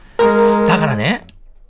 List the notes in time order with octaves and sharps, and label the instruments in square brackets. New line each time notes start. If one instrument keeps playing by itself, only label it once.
[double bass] G#3 [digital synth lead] A#4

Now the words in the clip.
だからね、